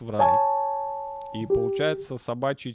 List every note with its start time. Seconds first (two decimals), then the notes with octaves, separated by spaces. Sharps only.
0.19 C#5 G#5 A5
1.50 G4